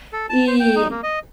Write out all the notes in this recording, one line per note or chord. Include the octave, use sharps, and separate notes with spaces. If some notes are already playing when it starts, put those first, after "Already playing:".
A4
A5
C5
G5
D#4
A#3
D#5